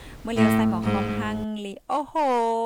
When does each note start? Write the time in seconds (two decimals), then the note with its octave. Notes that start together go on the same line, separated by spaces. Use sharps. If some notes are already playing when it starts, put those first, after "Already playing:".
0.37 A2
0.83 G#2